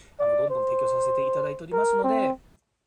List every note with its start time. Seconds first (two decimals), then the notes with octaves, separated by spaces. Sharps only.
0.20 D5
0.50 C5
1.73 A#4
2.04 C4